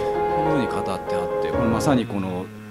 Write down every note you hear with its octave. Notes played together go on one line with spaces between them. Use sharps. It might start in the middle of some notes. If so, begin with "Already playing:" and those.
Already playing: E1 E2 E3 G#4 C5
F4 G#4
G#4 C5
A#4 C#5
G#4 C5
G#4 C5
F1 E2 C#3 E3 A#4 C#5
G#4 C5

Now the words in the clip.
このように語ってあってこれまさにこの